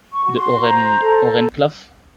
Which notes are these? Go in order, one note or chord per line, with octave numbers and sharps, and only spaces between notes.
C#6
F#4
C6
C5 A#5
A4